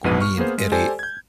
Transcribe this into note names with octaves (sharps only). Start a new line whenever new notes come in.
A#1 G#2 B2 B4 D#7
C#6 F6
A#3 B3 G#4 C5
G#3
G4 A4 C5 D5 G#5
G6 G#6